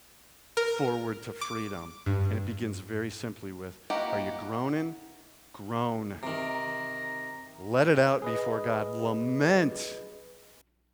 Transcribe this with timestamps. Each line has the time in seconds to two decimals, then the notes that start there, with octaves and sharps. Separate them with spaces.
0.57 A#4
1.41 D6
2.06 G2
3.90 A#3 E4 F#4 G4 D#5 F#5
6.23 C3 D#3 A#5
8.22 G#4 B4 D#5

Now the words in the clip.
forward to freedom. And it begins very simply with Are you groaning? Groan. Let it out before God. Lament.